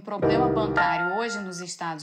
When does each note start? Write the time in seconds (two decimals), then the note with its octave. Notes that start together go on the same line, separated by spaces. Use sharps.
0.22 C2 D#3 G4 A#4 B4 D#5
0.77 F5 A5 F6 A6 A#6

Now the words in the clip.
problema bancário hoje nos Estados